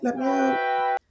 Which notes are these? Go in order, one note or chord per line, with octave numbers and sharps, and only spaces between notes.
F#4 B4 E5 G5